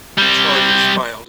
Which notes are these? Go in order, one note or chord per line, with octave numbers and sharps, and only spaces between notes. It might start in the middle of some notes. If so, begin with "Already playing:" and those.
G3 C4